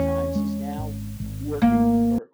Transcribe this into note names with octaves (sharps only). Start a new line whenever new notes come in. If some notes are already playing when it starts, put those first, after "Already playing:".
Already playing: E2 C#4
G#3
G#1
G#1
G#1 A#3